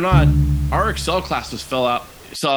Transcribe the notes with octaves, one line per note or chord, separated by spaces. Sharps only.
C#2 D3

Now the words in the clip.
not, our Excel classes fill out sell